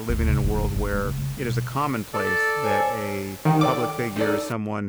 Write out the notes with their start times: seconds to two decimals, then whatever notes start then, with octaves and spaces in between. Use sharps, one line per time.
0.09 D2
0.26 C3
0.44 E3
0.57 G1
0.76 G#3
0.92 D1
1.05 C#3
1.18 G#3
1.44 B2
2.14 A4 D5
2.63 C5 C#5 G#5
3.45 D#3 G4 F#5 G5
3.61 A4 D5 G5 D6
4.16 D#4 A4 D5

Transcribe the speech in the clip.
living in a world where it is a commonplace that a public figure is someone